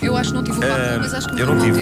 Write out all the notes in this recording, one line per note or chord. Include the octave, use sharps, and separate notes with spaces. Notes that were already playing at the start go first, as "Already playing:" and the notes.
D#2 C#3 F3 A3 F6
D#6
D#6
F6
F#6
F6
A2 F3 C4 F4 F6
F#6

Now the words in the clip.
Eu acho que não tive o papo, Ah, mas acho que o eu meu não tive.